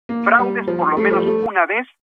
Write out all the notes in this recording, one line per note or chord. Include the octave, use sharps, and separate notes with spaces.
A#3
G3
F3
A3
G3
F3
G3
A3